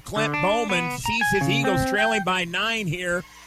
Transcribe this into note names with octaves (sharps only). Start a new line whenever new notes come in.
D3
D4
B3
A#5
G#5
C#3
C4
G5